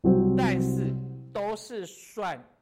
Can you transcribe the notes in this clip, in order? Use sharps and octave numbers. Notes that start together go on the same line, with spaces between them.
C2 C3 F#3 C4